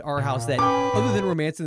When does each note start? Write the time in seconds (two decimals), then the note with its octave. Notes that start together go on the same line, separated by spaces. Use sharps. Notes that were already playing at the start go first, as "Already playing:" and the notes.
0.17 A#2
0.59 C#4 B4 G5 D6
0.94 A2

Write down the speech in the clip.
our house that other than Romancing